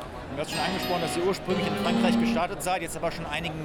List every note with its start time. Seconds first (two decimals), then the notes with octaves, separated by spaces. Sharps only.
0.52 D#4 F#4 G#5 A#5
0.83 D#5
1.50 G#2 G3
1.85 A#2